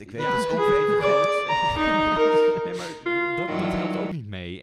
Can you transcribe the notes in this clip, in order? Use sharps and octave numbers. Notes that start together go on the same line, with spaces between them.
B4
G#4
D5
A#5
D#4
A#4
F4
G2 D#3 E3 F#3